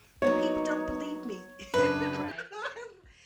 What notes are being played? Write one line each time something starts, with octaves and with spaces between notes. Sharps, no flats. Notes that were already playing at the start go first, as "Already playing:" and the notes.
F#3 A#3 B3 D#4 C#5
F#2 C#3 D4 B4